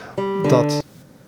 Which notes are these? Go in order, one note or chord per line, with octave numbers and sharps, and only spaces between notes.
G3
D3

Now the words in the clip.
dat